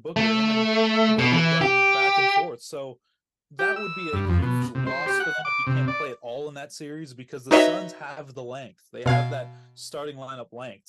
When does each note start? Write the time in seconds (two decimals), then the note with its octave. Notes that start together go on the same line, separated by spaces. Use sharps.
0.16 A3
1.19 B2
1.32 E3
1.61 G4
3.59 G4
3.76 E6
4.13 G2
4.29 F2
4.42 B2
4.75 C3
4.87 C5
5.06 G4
5.20 F#5
5.45 D6
5.67 C3
5.88 D5
7.51 D#4 F#4 B4 C#5 D#5 E5
9.06 B2 F5 G#6